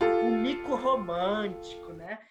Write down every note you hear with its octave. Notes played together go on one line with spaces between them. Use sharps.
F4 G4 A4